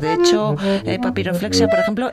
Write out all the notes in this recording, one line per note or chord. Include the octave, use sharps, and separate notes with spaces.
A4
F4
D3
G3
A2
B3
G2
F3
F#2
E5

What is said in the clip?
De hecho, eh, Papiroflexia, por ejemplo,